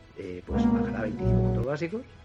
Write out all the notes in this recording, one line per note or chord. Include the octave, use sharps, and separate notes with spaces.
C#2 B2 A#3
A#1 A#2 F#3